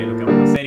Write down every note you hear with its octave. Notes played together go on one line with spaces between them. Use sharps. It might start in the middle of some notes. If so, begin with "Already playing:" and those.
Already playing: A2 F3 A#3 F4
D3 G3 A#3